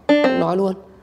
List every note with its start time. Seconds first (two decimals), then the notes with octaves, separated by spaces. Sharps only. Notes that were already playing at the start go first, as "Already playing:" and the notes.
0.09 D4
0.24 C4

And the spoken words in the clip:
Nói luôn.